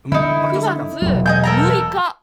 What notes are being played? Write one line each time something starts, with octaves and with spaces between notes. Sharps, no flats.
D3 D#4 E4
E1 F#3
D#5 G#5 G6
A4 A#4 A#5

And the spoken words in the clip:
うん、発9表されたの。月6日。